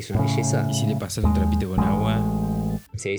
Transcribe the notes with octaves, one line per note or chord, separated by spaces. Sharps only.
A2 C#3
D#2 G#3
A1 G#3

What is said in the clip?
es una belleza. Y si le pasas un trapito con agua, Sí,